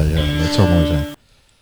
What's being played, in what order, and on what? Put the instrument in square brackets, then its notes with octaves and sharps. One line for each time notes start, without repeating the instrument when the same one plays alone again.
[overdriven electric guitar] D3 [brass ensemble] D4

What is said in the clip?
Ja, dat zou mooi zijn.